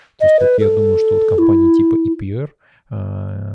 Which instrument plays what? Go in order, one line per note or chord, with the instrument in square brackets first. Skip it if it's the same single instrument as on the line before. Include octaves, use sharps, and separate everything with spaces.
[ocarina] D#5
B4
A4
E4